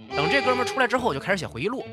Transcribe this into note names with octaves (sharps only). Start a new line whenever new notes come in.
G4 G#4